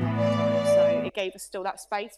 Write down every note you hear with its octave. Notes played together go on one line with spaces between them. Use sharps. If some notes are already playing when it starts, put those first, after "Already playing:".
Already playing: A2 E3 B3
D5
D5